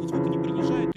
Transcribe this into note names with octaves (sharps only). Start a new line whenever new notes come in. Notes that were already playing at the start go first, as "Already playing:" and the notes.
Already playing: F2 C#3 E3
F2 C#3 E3
F2 C#3 E3